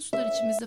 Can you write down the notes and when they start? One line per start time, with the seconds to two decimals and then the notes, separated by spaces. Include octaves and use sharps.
0.13 E5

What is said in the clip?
sular içimizde